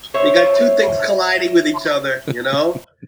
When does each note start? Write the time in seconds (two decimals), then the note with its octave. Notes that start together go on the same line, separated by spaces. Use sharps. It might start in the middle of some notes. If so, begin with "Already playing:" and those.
0.14 C5 C#5 E5